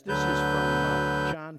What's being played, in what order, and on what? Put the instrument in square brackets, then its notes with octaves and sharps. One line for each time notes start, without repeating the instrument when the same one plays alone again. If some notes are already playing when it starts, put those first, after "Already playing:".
[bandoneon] D2 D3 F#3 B4 G6